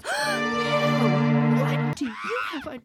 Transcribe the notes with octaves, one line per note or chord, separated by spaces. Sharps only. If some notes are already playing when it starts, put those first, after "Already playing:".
D3 A#3 D5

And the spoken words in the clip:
no! What do you have a.